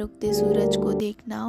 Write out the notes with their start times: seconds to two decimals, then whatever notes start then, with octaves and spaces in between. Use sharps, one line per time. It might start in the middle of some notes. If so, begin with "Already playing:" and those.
0.24 D2 D3 G3 A#3 G#4
0.52 A#4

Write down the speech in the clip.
उगते सूरज को देखना